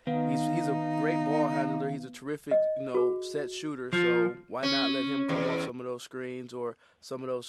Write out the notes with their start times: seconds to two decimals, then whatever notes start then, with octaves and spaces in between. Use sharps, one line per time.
0.07 D#3 B3 D#4 F5
2.51 D#5
2.95 F#4 G#4
3.93 F3
4.63 C#4
5.29 E2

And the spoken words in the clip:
He's he's a great ball handler. He's a terrific, you know, set shooter. So why not let him come off some of those screens or some of those